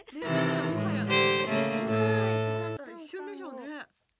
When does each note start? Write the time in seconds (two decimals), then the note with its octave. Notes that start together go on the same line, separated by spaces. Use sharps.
0.23 C3 D#3 E3
0.73 A2 G#3
1.06 D3 G4 C5
1.48 C#3 A3 A#3
1.85 A2 A4